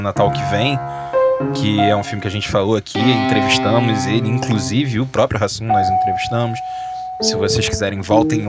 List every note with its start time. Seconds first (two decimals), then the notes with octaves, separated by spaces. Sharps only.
0.16 C#2
1.13 C5
1.40 C#3
1.78 F5
2.96 C3 G4
5.69 F#5
7.20 A3
8.10 D#3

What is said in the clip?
Natal que vem, que é um filme que a gente falou aqui, entrevistamos ele, inclusive o próprio Rassum nós entrevistamos. Se vocês quiserem, voltem